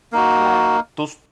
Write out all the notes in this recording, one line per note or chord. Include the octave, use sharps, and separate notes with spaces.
A#3 D#4 F#4